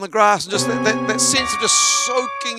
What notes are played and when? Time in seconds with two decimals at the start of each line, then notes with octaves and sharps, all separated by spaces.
0.53 C3 B3 C4 C#5 G#5
1.37 F#5 D6 A#6 F7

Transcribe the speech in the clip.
the grass and just that, that, that sense of just soaking